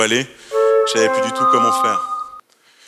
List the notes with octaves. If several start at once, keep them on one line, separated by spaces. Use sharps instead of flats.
A4 C#5
C4 C5
D#6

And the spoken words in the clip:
aller, je savais plus du tout comment faire.